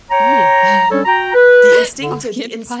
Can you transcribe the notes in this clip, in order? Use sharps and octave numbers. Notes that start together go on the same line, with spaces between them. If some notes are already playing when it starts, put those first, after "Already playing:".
C#5 G5 A#5
G3 C#4 D4 A4 C#5
F#4 G5 A#5
B4
D3